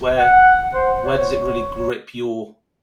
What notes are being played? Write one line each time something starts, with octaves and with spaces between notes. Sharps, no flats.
F#5
C5
C#5